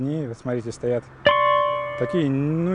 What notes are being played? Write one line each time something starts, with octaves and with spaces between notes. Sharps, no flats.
D5 C6 C#6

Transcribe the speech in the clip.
ней, смотрите, стоят такие, ну,